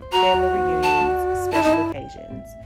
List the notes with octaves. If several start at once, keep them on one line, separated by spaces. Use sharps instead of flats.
F#4 A#5
A5
E4 A5
D#4
E4